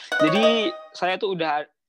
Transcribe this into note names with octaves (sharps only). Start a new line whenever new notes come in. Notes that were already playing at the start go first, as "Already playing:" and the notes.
F#5
D#5
C#5
G5
D#5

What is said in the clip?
Jadi saya tuh udah